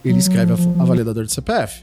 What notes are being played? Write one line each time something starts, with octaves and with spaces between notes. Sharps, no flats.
F#3
F#3
F3
F3
F3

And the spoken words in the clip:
Ele escreve a, a validador de CPF.